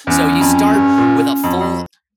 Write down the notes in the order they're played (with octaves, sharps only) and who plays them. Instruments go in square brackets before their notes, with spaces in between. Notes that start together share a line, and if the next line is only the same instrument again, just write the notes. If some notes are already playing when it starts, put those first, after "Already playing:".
[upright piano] E2 [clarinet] C#4
[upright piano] F2
G2
A#2
F2
F2